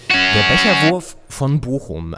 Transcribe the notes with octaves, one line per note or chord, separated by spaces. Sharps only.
C#4 F#4